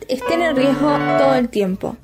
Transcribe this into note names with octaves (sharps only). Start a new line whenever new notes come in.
B4
B3 C#5
D3 C#5
D3 C#5
F#5
C#5 E5
D3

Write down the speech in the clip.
estén en riesgo todo el tiempo.